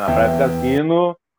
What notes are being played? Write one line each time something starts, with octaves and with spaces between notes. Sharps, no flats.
E2 E5 G5